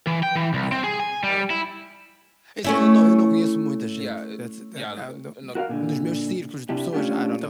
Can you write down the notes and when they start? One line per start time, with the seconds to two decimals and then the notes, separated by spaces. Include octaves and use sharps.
0.07 E3
0.23 G5
0.36 E3
0.54 C2
0.72 C4
0.84 G#4
1.00 G#5
1.23 G3
1.50 E4
2.64 A3 C#4 E4
5.55 F#4 A#4 E5 F5
5.69 A#2 D3
6.69 C3 D4 E4 G4
6.93 A3 C#4 D4 F4 G4